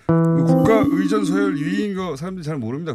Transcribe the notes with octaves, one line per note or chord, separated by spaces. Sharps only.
E3
C4 D#4
D4
C#4
D4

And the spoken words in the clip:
국가 의전 서열 2위인 거 사람들이 잘 모릅니다.